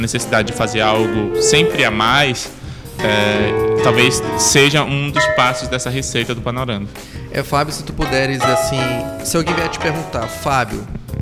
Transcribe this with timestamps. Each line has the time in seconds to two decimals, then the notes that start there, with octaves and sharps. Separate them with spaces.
0.15 A#2 C4
0.45 D3 A#3 B3
0.80 C#3 A#3 D4 F4
1.30 D2 F4 G#4 A4
1.69 F4 C5 D#5
2.03 C4
2.99 G3 F#4 A#5
3.31 A2 F#4
3.78 F#3 F#4 D#5 A5 B5
4.23 A#3 D#4 E4
5.16 D#5 B5 E6 A6 A#6 C7
8.01 C4 F#4
8.40 F#4 G#4 B4 E5
8.76 C#4 E4 B5
9.47 D3 F3 G#3 A#3
9.80 C3 F#3
10.22 E4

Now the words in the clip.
necessidade de fazer algo sempre a mais, é, talvez seja um dos passos dessa receita do Panorama. É, Fábio, se tu puderes, assim, se alguém vier te perguntar, Fábio,